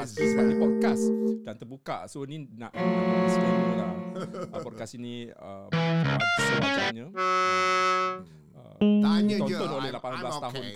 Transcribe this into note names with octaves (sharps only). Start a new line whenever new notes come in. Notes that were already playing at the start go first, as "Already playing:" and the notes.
A3 G4 A#4
F3 F#3 A3
E3
C#2
F5
C#2 A#4
C#4
G3 B3
F#3
G#3